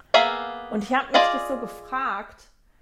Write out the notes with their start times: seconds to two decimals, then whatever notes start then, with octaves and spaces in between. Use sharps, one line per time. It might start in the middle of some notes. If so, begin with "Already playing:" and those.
0.14 A#3 B3 G#4 E5 F5
1.14 F4 G#4 D5 D#5 F5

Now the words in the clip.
Und ich habe mich das so gefragt,